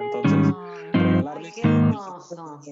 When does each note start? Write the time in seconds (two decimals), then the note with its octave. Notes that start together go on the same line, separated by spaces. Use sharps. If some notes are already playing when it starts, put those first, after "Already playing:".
Already playing: G#4
0.24 G#2 D#3 G3 C#4
0.94 G2 F3 C4 D#4
1.64 G#2 D#3 A#3 D#4